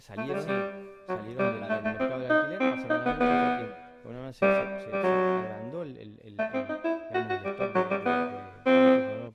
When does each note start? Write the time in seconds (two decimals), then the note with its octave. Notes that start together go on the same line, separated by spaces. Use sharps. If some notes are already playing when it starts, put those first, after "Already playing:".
0.17 A3
0.29 F#3
0.33 G3
0.48 G3
1.09 F#3
1.39 G3
1.69 A3
1.84 A3
2.00 C4
2.30 D#4
2.60 C4
2.90 D#4
3.06 B3
3.21 B3
4.42 G3
4.93 G3
5.03 F#3
6.39 A3
6.54 C4
6.69 D#4
6.84 E4
7.14 F#4
7.30 F#4
7.45 G3
7.60 G3
7.75 F#3
7.90 G3
8.06 B3
8.66 C4